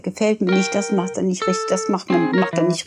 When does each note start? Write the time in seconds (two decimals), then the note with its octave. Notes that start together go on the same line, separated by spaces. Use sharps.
0.49 A#4 G5
1.42 A4
2.10 C4 G#4
2.33 A#4 C#5
2.53 E3